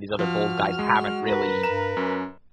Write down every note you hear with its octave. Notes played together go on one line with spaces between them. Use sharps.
F3 F#4 F6
G#3
A#4 B4
G2 A#5 E7
F#2 C#4